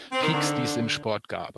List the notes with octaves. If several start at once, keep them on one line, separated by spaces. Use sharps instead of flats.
C4
D#3
D3